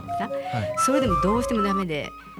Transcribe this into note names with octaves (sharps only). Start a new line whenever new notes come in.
F5
C#5
F#5
D#5
E6
C5
D6
C6
C#5
E6
D6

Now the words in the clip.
なはい。それでもどうしてもダメで